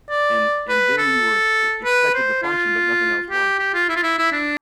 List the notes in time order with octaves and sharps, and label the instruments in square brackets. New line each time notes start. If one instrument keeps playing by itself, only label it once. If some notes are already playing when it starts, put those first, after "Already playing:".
[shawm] D5
B4
A4
B4
C5
F4
G4
G4
F4
E4
F4
E4
E4
D4